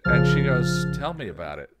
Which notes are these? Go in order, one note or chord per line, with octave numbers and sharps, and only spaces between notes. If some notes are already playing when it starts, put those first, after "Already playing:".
A#1 C#3 F3 F6 A6